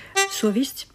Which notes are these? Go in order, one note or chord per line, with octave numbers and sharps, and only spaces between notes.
G4